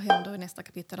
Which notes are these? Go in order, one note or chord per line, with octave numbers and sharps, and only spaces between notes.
G5